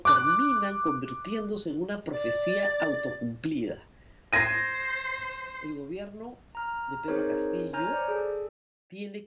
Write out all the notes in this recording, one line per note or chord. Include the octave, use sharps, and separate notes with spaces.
D6 F#6
D5
C5 G#6 A#6 D#7
A#5 F6
C4 D#4 G#4 A#4 C5 C#5
C#5 G#5 A#5 F6 G6
C5 D5
G#4 A4